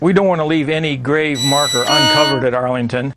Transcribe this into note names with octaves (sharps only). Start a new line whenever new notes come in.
B6
D#4 F#6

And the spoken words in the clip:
We don't want to leave any grave marker uncovered at Arlington.